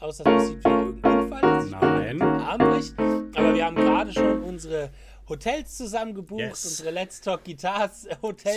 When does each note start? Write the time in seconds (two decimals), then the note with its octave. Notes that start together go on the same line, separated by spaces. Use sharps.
0.25 A3 C#4 F4 A#4
0.65 A3 C#4 F4 A#4
1.04 A3 C#4 F4 A#4
1.43 D#3 A#3 C#4 F#4 A#4
1.82 D#3 A#3 C#4 F#4 A#4
2.21 D#3 A#3 C#4 F#4 A#4
2.60 D#3 A#3 C#4 F#4 A#4
2.98 A3 C4 D#4
3.38 A3 C4 D#4
3.76 A3 C4 D#4
4.16 A3 C4 D#4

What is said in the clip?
außer es passiert wieder irgendein Unfall, dass sich den Arm bricht. Aber wir haben gerade schon unsere Hotels zusammen gebucht, Yes. unsere Let's Talk Guitars Hotels.